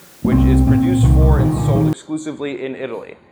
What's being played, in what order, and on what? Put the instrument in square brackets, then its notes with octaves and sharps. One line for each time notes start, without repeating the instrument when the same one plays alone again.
[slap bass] A#3
C2 C4
A#2 C4
C2 D#3
D3
A#2 D#3
D3
D#3